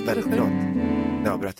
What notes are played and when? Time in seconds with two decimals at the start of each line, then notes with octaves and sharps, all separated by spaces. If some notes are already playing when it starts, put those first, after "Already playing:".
Already playing: A3 D4 G4
0.25 G2 D3 F#3 C4
0.75 E2 D3 A3 B3 E4